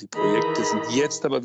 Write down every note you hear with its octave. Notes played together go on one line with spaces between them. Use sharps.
D#3 E3 G#4 D#5 A#5 B5